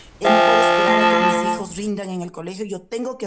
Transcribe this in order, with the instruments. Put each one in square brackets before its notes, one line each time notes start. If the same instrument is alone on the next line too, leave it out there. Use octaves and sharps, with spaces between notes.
[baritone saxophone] F3 [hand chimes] E5 G5 G#5
[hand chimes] A3 A5 A#6